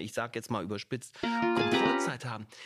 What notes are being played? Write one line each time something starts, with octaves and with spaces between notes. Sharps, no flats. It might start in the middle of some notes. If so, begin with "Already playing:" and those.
A#3 A#4
F4
G#4 G#5 A5
C4 G4 B4 A#5
C#4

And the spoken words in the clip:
ich sage jetzt mal überspitzt, Komfortzeit haben,